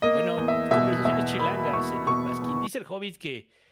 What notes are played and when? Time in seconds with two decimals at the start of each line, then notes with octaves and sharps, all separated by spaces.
0.02 A#3 D#5
0.37 E2
0.48 E5
0.71 B2 E5
1.05 E2 E5
1.39 A#3 B5
1.73 E2 C#6
2.07 B2 C#6
2.42 E2